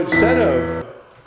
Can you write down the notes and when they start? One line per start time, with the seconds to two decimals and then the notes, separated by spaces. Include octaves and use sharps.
0.12 E2 B6